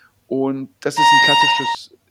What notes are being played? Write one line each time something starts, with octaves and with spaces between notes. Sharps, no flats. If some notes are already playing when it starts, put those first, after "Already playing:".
A#5